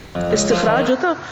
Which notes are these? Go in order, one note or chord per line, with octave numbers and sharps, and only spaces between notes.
F2
C#2
F3
D#3